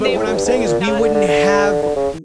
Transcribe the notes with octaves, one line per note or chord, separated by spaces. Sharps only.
G2
A2
F#2
G2
G#2
A2
A#2
C#3
D3
D3
D3
D3
C#3